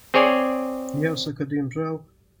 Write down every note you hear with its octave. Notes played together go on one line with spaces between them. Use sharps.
C4 G#4 C#5 D5 G#5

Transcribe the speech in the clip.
Jāsaka, diemžēl,